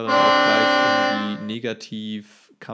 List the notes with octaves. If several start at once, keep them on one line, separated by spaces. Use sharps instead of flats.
C4 D4